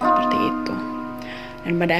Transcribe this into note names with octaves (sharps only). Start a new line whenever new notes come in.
B3 D#4 F4